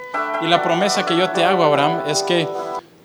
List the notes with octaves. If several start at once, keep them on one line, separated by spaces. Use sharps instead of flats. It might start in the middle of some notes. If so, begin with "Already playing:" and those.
Already playing: B4
A3 D4 E5 G5
E5 G5
F#3 D5 F#5
D5 F#5
A3 D4
C#5 E5
G3 D5 F#5
B3 E4
G3
B3 E4